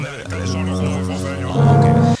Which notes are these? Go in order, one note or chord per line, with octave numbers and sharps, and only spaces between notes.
F#2
G#2 C#3 E3 A3 A#3